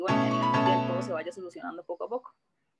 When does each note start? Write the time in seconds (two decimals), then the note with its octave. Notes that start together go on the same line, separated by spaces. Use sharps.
0.08 B2 A3 C#4 A5
0.31 C#6
0.43 B5
0.54 B2 A3 C#4 A5
0.66 A5